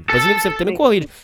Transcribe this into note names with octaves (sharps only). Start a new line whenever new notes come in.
A4